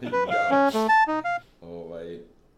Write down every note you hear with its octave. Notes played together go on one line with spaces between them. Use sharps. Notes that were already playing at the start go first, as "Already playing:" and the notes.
B4
F5
C#4
A3
A5
D#4
F5